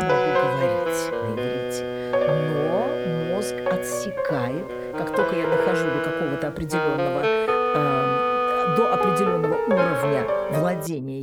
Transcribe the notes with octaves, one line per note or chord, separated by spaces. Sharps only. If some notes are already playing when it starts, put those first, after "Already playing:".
Already playing: F#3
B4
C5
F3 C5
E3
A#2
B2
C#5
D5
C#5
C#5
D5
C5
B4
C3 C5
B2
D#3
C5
E3 B4
A#4
B4
A#4
A#4
D#3
F3
A3
B3 A4
G#4
A4
A4
A#4
C#5
C#4 C5
A3 C#5
G3 D5
D#5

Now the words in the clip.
могу говорить на иврите, но мозг отсекает, как только я дохожу до какого-то определенного, э, до определенного уровня владения